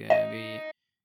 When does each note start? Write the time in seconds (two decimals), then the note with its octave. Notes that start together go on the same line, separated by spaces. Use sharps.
0.10 D#4 D#5